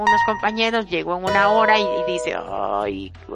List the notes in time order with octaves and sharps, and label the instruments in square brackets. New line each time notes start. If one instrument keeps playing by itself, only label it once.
[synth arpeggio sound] A#5
[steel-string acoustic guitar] B4 D#5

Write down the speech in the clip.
unos compañeros llego en una hora y, y dice ay